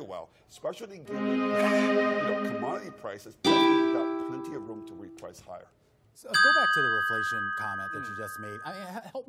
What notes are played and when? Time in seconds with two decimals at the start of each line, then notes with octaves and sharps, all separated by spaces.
1.10 G#3 C4 D#5
3.44 E4 G4 D6
6.34 D#6 G6 G#6 F#7